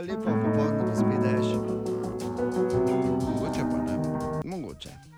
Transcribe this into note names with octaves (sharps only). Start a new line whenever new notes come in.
A3
A2
D#4
D#4
F#3
A2
F#3
A3
B3
F#3
F#3
F#3
E2
B3
F#3
C3
G3
E2
D#4
E2
D#4
D#4
D#3
D#3